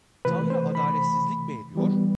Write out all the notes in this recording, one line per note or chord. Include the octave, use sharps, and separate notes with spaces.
C3 E3 A3 B4
C5
B5
E3 G3 B3